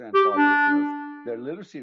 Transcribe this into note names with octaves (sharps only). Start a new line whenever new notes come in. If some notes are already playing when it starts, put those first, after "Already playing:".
G4
D4